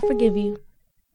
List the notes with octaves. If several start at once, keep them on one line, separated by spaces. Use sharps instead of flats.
G#4